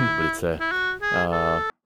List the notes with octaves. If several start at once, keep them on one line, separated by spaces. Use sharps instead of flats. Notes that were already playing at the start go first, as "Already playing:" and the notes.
Already playing: E4
E4
F#4
G#4
A4